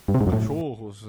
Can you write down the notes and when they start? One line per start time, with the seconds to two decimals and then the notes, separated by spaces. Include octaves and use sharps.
0.08 G2
0.15 C3
0.21 G#2
0.27 F#2
0.33 A2